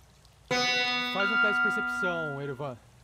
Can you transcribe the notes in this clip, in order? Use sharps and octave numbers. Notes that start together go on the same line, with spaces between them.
B3
F6